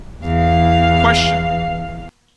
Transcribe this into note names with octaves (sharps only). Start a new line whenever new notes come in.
E2 F5